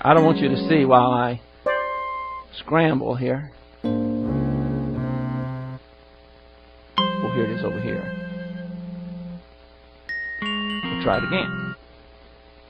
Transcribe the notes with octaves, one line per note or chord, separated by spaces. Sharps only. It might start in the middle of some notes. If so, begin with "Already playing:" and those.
F#3 G#3 C#4 B4 C6
C5 D5 C6
G#2 A#3 D4 C5
C#2 C#3
C3
F3 G3 C5 C6
A#6
G#3 C#6 F7
F#7
F3 C4 A#4
C3 F3 G3 F6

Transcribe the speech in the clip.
I don't want you to see while I scramble here. Oh, here it is over here. We'll try it again.